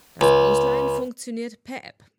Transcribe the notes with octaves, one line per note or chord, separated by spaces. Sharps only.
C#2